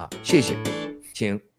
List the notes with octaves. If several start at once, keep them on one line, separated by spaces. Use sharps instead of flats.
A2
E3 A3 D4 A4
A2
E3 A3 D4 A4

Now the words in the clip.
啊，谢谢，请